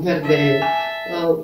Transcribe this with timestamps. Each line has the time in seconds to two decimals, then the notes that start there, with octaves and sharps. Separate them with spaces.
0.23 E5 A5
0.62 G#5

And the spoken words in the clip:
fel de Uh,